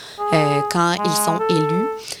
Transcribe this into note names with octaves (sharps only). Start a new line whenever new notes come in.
G#4
G#3
A4